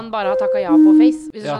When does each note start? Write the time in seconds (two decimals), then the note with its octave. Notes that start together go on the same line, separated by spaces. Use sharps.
0.24 C5
0.68 D#4